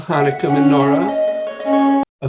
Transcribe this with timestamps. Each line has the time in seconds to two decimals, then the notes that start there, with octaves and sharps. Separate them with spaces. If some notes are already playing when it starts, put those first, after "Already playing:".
0.13 E5
0.20 F#5
0.50 C#4 F#5
0.79 E5
1.08 D#5
1.28 D#5
1.47 C#5
1.60 D#5
1.66 C#4
1.73 C#5